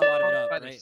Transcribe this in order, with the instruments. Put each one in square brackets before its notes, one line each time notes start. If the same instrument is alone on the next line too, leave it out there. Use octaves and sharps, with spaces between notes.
[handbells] D5